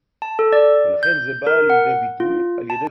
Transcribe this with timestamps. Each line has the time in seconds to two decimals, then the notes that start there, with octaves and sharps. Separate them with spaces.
0.22 A5
0.39 A4
0.53 D5
1.03 G6
1.47 A#4
1.70 F#5
2.20 F4
2.70 A5